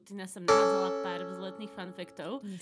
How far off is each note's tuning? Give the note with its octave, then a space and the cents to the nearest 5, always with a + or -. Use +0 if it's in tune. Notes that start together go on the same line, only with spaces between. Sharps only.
C#4 -5 A4 +0 D6 -25